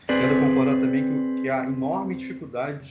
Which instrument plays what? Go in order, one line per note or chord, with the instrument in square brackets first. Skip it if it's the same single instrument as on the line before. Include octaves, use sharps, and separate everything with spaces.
[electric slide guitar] C4 G#4 B4 D5